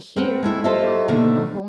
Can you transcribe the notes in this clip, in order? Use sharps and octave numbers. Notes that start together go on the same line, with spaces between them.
C4 A#4 B4 F#5 G5
G#3 A3 E4
F4 G4 A4 C5 D#5 E5
B2 D3 D#3 A3 A#3